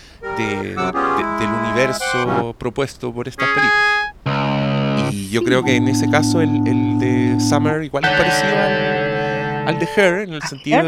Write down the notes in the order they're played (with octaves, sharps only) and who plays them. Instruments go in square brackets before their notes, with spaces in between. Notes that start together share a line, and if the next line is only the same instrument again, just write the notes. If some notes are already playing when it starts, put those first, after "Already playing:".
[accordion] G3 A#4
F#2 C3 F#3 F#5 D6 E6
G3 B3 C#4 F4 G4 G#4
G#3 E4
C5 F#5 G5 C6 D6 F#6
G2 C#3 E3 F#3 G3 C#4
[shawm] C#4 [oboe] G#4
[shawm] G#5
[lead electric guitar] C#2
[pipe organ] A2 B3 D4
[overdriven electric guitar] C#2 D#3 [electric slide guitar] A4 D5 [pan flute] C#5 [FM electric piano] F#5 G6 B6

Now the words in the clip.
de- de- del universo propuesto por estas películas. Y yo creo que en ese caso el, el de Summer igual es parecido al, al de Her, en el ¿A sentido Her?